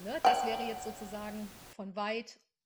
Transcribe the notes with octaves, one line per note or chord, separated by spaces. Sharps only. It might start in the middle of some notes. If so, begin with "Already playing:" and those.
C#5 F#5 G5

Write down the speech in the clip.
Ne? Das wäre jetzt sozusagen von weit